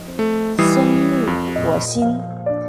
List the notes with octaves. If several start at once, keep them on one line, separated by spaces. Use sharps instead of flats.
A3
E3 G3 D#6 C7
F2